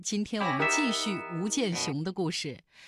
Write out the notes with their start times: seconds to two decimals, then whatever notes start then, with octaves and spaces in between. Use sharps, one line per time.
0.41 C#4 E4 G4 B5 A#6
0.59 B3 D#4 G4 A#4 E5
1.72 F#2 B2